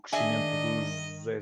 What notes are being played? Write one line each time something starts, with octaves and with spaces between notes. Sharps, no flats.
D#3 D4 G#4 D#5 E5 G#5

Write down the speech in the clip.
crescimento do José